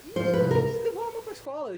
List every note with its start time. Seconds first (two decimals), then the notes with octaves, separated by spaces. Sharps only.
0.16 F3 C5
0.34 B4
0.39 C2
0.51 A#4